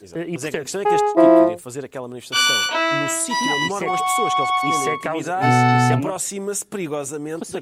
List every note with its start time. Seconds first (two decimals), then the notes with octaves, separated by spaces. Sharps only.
0.85 G#4
1.17 F3 E4
2.34 D6 F#6
2.71 E4
3.31 B5
3.87 F#5 C#6
5.42 B2 A4 F#5